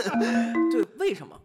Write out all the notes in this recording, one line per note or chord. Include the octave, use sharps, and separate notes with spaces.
A#3
A#3
E4